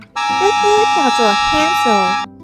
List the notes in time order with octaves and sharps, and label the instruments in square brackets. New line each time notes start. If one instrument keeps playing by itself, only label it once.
[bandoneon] G#5 A#5 D6 E6